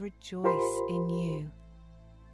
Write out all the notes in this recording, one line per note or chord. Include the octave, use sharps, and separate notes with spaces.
F4 G4 A#4 C5 B5 C6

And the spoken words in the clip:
rejoice in you.